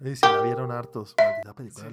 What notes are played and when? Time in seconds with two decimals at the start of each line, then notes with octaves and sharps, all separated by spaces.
0.23 G4 A#4
1.18 E5